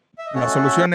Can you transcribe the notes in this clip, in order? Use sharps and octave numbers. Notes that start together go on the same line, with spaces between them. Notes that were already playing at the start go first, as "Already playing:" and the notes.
E5
D#5
A3 C#4 F#4 A4 C#5
D#5
E5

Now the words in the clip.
La solución